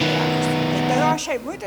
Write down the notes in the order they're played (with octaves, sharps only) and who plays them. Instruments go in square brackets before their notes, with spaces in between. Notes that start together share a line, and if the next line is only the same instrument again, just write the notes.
[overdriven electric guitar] D#3 B3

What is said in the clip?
graça. Então, eu achei muito